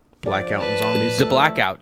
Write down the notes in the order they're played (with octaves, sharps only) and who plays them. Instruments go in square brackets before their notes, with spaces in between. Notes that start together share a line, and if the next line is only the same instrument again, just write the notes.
[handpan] F3 D5
[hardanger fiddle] B4 A5
[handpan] A3 A4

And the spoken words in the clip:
Blackout and zombies. the blackout.